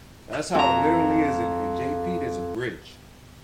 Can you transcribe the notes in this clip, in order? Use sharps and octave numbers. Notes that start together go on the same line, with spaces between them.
F2 A#5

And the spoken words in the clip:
That's how it literally is. In, in JP, there's a bridge.